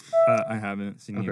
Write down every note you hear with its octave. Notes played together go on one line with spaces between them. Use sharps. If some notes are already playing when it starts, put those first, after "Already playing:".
E5